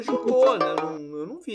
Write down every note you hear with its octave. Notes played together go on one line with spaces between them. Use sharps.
E4 G#4
D3 E5
F#4 C5 D5
D#3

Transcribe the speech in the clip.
ele não jogou, né? Não, eu não vi.